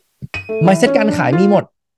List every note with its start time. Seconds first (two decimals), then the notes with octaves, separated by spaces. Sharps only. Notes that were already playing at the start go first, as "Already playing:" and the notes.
0.34 D#7
0.49 A3
0.65 E3
0.87 C#4
1.07 D4
1.33 F4